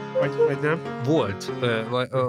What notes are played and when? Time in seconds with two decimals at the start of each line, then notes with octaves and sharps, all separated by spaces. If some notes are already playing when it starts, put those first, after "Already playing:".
Already playing: C#3 F3 G#3
0.15 C5
0.23 C#3
0.38 A#4
0.54 C#3
0.85 A#3
1.16 F#3
1.48 C3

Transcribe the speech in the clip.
Vagy, vagy nem? Volt, uh-huh.